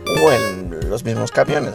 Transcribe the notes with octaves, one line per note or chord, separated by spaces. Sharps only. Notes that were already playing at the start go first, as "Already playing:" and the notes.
D6
A5
C#5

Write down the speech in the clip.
o en los mismos camiones.